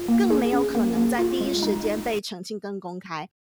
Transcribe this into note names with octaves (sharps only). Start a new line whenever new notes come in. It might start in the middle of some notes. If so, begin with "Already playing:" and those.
Already playing: F4
A#3
G#4
C#4
A#3
A#3
F4
G#3
D#4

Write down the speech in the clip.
更没有可能在第一时间被澄清跟公开。